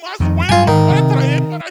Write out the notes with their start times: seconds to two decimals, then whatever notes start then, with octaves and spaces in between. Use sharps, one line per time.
0.20 F2 D#3
0.49 G2 F#3 F4 G#5
0.68 G#2 D#3
0.90 C3